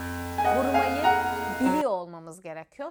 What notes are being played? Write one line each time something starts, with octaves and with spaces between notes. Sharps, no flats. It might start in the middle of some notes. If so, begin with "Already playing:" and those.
Already playing: F2
G#5
D#5 F#5
F5 G#5
F#5 A#5
F#3